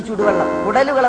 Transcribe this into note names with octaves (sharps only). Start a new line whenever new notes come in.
F2 D#4 C5